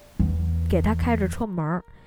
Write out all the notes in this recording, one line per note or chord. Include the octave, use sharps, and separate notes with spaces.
E2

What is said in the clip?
给他开着车门，